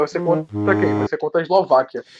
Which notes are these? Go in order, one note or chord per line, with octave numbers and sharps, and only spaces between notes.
F3
D#3
G#2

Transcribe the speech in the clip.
Vai ser contra quem? Vai ser contra a Eslováquia.